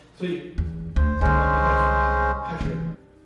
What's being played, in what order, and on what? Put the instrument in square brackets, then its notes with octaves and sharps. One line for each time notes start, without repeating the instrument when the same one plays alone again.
[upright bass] E2
[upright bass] D2 [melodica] C5
[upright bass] C2 D3 [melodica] G#3 C#4 C5
[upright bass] E3 D#4